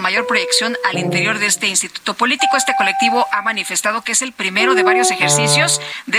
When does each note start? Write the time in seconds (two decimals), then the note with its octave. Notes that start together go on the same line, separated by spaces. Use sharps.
0.17 B4
0.94 D3 F3 F#3
2.39 G5
4.60 F#4
5.21 D3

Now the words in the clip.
mayor proyección al interior de este instituto político. Este colectivo ha manifestado que es el primero de varios ejercicios de